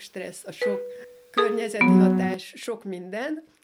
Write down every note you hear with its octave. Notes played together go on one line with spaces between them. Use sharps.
B4
G#4 A4 D#6
F#3 B3